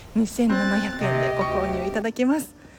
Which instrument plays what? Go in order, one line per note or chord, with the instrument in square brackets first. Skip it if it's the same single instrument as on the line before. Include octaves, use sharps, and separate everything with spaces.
[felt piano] C4 [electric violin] F#6 A6
[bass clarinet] C3 [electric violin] G4 [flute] D#5
[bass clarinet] D2 [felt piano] C#6